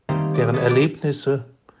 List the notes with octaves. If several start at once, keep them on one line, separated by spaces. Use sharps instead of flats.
D#3 G3 A3 A#3 C4 D#4
D5 D#6
B4 C#5 D#5 A5
D6 A6 D7 D#7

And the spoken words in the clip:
deren Erlebnisse,